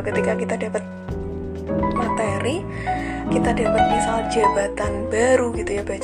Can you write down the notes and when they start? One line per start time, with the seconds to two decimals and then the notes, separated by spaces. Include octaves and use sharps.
0.12 F#2 F#3 B4
1.69 G#2 E3 C#5
1.83 B5
1.96 C#6
2.09 B5
2.87 F#5
3.27 G#2 E3
3.66 E5
3.78 F#5
3.91 G#5
4.44 B5